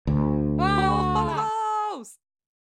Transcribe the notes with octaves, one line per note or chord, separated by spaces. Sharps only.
D2